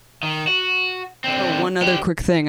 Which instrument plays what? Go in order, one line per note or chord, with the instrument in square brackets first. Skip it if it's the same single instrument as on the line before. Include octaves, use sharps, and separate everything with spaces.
[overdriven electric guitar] D#3
F#4
D3 C4
D3 G4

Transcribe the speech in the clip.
Oh, one other quick thing.